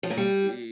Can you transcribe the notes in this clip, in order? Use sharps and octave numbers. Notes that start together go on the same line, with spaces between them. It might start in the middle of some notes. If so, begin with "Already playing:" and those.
F3
A#2
G3